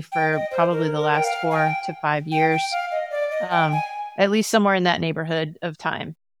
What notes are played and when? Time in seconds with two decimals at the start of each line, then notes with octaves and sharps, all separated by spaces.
0.12 G5
0.32 D#5
0.51 C5
0.71 A#4
0.99 A#4
1.15 G5
1.24 F5
1.51 G#5
1.56 G5
2.32 G5
2.51 G5
2.71 F5
2.91 D#5
3.11 D5
3.31 D#5
3.51 G5
3.72 G#5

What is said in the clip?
for probably the last 4 to 5 years. Um at least somewhere in that neighborhood of time.